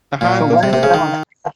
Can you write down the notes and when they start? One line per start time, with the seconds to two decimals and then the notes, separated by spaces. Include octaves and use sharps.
0.21 A#2
0.63 C3
0.73 C3
0.83 C#3
0.94 D#3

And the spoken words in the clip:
Ajá, ¿Con entonces empezaron?